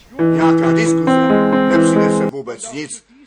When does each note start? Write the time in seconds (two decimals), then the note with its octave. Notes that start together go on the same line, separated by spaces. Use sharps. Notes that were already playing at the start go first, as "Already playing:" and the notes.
0.19 E3
0.40 E3
0.63 E3
0.86 E3
1.07 C4
1.30 G#3
1.53 C4
1.74 E3
1.96 G#3